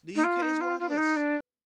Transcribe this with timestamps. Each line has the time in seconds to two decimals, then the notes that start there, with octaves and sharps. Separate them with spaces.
0.15 D#4
0.24 F4
0.42 D#4
0.60 F4
0.79 F4
0.89 D4
0.97 D#4
1.16 D4